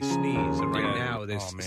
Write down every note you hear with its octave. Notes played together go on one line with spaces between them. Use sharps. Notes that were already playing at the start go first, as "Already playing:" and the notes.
Already playing: C#3 G#5
F3 A#5
D#2 A#5
D#2 C6
D6
B2 C#6